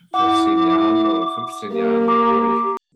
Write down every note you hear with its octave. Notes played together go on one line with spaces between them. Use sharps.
E4 F#5 D6
D6
A#3 G4
A#5 D6